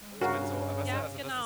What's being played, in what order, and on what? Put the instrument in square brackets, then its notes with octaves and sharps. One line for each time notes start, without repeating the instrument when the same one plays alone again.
[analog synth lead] G2 [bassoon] C#3 [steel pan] F#4 A#4 F5